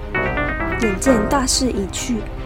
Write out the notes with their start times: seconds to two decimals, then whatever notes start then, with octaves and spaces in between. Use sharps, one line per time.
0.15 C2 B2 F#3 F#4
0.26 G4
0.37 D4
0.48 D#4
0.60 G#2 E3 G3 E4
0.72 F#4
0.83 F4
1.06 C2 C3 F3 D#4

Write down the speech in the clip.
眼见大势已去，